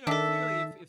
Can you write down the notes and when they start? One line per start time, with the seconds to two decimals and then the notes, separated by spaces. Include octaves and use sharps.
0.07 D#3 D4 A4 E5